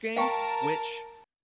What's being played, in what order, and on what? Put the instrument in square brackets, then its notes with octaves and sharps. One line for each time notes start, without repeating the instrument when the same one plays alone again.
[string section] A#4 A5 [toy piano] F5 G5 C#6